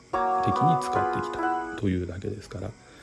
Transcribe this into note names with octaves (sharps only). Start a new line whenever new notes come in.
F#3 A#3 C#5 D6
B3 D6
F4 G#4 B4
E4 F#5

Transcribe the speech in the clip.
的に使ってきたというだけですから